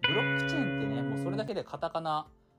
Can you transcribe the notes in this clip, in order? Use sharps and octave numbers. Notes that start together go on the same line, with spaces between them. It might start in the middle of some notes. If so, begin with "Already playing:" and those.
C#3 B4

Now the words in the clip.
ブロックチェーンってね、もうそれだけでカタカナ